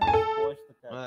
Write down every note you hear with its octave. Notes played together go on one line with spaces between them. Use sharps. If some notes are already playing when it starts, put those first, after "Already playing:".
A5
G#5
A4